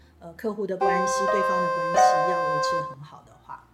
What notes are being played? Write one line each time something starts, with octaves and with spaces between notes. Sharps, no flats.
G4 C5
D#5
D5 D#5 F#5